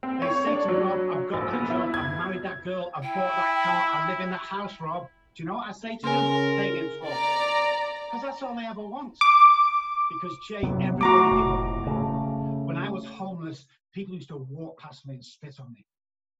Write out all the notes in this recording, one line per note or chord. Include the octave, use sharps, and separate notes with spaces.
C4
C#5
D4
F#3
A#1
B3
E4
G#6
E4 G5
C#3 A#4 G#5 C6
D5 A#5
D6
C3 F#3 B3
A3 F#4 A#5 D6
F1 A2
C#3 A3